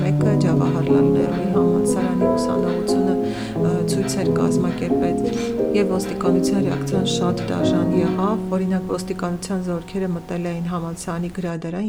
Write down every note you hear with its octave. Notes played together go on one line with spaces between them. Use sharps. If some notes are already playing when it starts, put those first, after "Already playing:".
Already playing: D3
F#3 B3 D#4
C#3
F3 G#3 C#4
F3
G#3 C4
B3
E4 A4 C5
G#3
C4 F4 G#4
A2
E3 G#3
C3
E3 G#3 B3
B2
G#3 C#4 F4
A#3
D#4 G4 C5
G3
C4 D#4 G4
C#3
F3 A#3
A2
F#3 A3 C4 D#4
F#3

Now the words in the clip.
մեկը Ջավահարլալ Ներուի համալսարանի ուսանողությունը ցույցեր կազմակերպեց եւ ոստիկանության ռեակցիան շատ դաժան եղավ։ Օրինակ ոստիկանության զորքերը մտել էին համալսարանի գրադարան